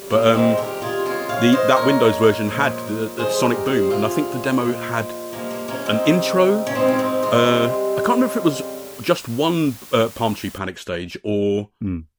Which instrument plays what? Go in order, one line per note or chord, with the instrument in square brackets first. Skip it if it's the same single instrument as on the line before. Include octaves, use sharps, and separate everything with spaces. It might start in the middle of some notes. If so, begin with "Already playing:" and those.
Already playing: [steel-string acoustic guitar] F2 C#3 G3
A#3
F2 D#3 G3 G#3 C4
G4 A#4
F4 G#4
F2 C#3 G#3 F4 G#4
C#5 F5
C5 D#5
A#2 G#3 A#4 C#5
A#2 F3 G#3
G2 D#3 G3 G#4 C5
G4 A#4
G#4 C5
F2 C3 G3 F4 G#4
A#2 F3 G#3
G2 F3 G#3 A#3
A#3
A#3 C#4
C4 D#4
F2 C#3 G3
C#4
G#2 F3 G#3 C4 D#4
C#4
C4 D#4
G#3 C4
C3 G3
F2 C#3 G3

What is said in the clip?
But um, the that Windows version had the, the Sonic Boom, and I think the demo had an intro. Uh, I can't remember if it was just one uh, Palm Tree Panic stage or Hmm.